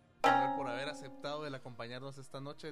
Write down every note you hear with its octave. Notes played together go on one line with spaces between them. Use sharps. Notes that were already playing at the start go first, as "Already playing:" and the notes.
C4 C#4 A#5